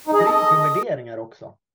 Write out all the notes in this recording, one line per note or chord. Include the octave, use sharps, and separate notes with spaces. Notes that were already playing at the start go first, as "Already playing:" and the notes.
D#4
G#4
D#5
A4
D#5